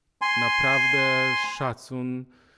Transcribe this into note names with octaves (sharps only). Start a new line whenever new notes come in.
G#5 C6